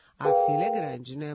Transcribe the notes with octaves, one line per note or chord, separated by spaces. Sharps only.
G#4 A#4 B4 F5 G5